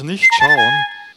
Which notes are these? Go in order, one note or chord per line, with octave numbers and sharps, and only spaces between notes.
C7
A#5
A5
A6
G#5